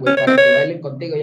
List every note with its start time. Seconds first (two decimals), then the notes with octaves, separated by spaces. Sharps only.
0.07 C#4
0.17 C#5
0.27 C4
0.38 C#5